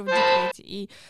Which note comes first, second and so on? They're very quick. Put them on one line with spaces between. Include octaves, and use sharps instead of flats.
C5 A5 B5